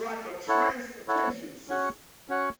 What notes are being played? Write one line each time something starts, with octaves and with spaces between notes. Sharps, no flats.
E4 A4 C#5 F#5
E4 A4 C#5 F#5
C#4 F#4 C#5 F#5
C#4 F#4 C#5 F#5